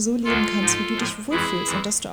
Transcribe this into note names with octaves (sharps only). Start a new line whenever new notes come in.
D2 D3 G#3 F4 A4
G#2 F3 G#3
A2 F3 G#3
F2 E3 G#3 E4 G#4
F2 E3 G#3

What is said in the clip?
so leben kannst, wie du dich wohlfühlst und dass du